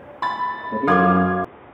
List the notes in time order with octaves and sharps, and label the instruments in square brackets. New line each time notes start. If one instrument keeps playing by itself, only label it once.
[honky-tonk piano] B5 A6
[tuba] F#2 [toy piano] A4 C6 D6 [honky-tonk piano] F5 G#6